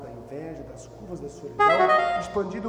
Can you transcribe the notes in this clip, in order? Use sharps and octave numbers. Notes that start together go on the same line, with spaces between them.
G#4
E5
F#4
D#5
F5